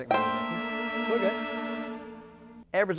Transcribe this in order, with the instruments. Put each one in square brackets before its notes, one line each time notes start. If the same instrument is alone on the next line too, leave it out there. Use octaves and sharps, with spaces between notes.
[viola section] A3 A#3 D4 [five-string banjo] C5 G5 [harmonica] E5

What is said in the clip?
ain't make a difference. It's okay. Average